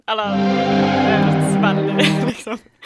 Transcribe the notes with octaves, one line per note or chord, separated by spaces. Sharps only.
G2 D3 G3 C4 F5 G5
F#5 G#5
D#3 G3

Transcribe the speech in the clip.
Eller eh, det hørtes veldig liksom